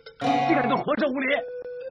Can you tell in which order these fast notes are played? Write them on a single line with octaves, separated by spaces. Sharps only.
C#3 B3 C#4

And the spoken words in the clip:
竟敢对皇上无礼！